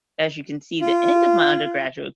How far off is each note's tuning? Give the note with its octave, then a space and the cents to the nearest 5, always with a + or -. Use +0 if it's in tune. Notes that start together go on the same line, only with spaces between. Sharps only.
F4 -20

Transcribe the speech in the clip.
As you can see, the end of my undergraduate